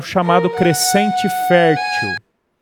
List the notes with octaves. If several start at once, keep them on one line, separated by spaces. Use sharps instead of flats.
A#4
F#5
F#5
F#5
G#5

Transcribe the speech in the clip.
chamado crescente fértil,